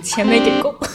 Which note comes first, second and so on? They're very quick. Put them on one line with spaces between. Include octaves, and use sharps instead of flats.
C4 G4 D4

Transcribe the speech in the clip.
钱没 给够，